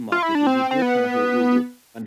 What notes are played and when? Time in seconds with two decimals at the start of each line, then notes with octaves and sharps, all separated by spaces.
0.12 F4
0.23 E4
0.35 D4
0.47 C4
0.71 C4
0.82 B3